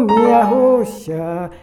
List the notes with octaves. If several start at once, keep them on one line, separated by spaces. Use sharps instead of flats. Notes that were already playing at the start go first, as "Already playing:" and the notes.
A#5
A4
D5
G#5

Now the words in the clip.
minha roxa,